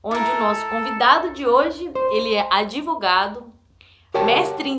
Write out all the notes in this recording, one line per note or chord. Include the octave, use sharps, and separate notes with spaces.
E4 A4 A#4
C5
G4 A#4 C#5 F#5 G5 A5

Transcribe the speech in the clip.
onde o nosso convidado de hoje, ele é advogado, mestre em